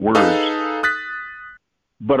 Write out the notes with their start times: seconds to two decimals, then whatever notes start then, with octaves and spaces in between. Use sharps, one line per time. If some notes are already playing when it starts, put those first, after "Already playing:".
0.15 D#4 G#4 A4 B4 F5
0.83 D#6 F#6 A6 B6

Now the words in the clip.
words. But